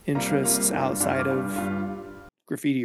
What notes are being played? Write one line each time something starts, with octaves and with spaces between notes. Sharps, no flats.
C3 G3 A#3 F4 A#5
F5
C3 G3 A#3 F4 F5
G2 G3 D4 F4
G2 G3 D4 F4 F5
F6
D6
G2 G3 D4 F4
G2 G3 D4 F4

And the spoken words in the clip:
interests outside of graffiti